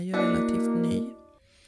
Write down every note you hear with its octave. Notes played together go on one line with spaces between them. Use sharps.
A#3 D4 E4 F#4 D#5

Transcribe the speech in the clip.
ju relativt ny.